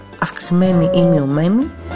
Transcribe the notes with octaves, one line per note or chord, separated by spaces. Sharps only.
F#3